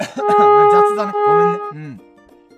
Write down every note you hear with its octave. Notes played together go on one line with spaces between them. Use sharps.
G#4
G#4